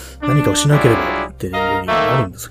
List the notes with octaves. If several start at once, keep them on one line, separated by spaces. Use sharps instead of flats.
D4
F#3 G3 D4 E4 F4 G#4
A#4 D#5 F5 A#5
D#3 A3 A#3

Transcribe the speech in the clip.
何かをしなければっていうふうにあるんです。